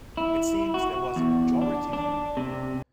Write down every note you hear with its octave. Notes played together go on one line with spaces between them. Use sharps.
E4
F#4
E2
D4
D4
C3